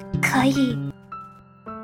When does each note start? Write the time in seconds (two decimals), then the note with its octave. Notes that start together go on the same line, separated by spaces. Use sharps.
0.14 C#3 F3
0.35 G#3
0.42 C#3
0.56 C#4
0.70 C#3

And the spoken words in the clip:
可以。